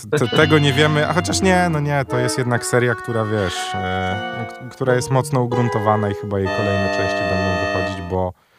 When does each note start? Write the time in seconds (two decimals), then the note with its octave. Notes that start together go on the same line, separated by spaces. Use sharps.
0.24 B3 F#5
0.41 G2 B3 F5
1.33 F2 E4
2.09 D#4 A4
2.53 F#4
3.56 F#5
4.10 F3 A#3
4.85 D3 A#4
5.52 G#4 B4 G5 B5
6.45 G2 D#5 A5